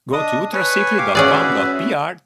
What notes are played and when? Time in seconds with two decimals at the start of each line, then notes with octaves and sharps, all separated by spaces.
0.13 D4 D#5 D#6
0.53 B4 C#5 G#5
0.98 G4 F5 D6
1.15 C#4 F#4 G#4 B4 D5 E5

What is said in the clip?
Go to ultracycli.com.br